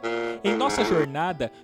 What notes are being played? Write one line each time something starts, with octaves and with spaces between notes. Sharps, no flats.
A#2
A#2
A2
G#2
G#2
A2